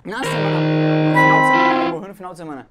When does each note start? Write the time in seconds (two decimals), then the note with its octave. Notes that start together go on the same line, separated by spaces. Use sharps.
0.24 D#3 A#4 C5
1.15 C4 B5
1.54 E4 F4